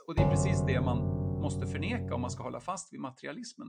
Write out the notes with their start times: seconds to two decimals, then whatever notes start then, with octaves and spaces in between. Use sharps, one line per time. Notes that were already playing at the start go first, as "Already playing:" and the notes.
0.17 G1 F#2 C3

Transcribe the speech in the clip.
Och det är precis det man måste förneka om man ska hålla fast vid materialismen.